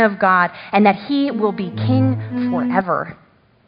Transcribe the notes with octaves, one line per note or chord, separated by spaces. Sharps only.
A#3
A2
B3